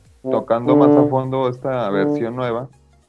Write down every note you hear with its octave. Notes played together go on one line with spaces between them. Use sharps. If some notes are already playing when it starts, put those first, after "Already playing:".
C3
D3
D3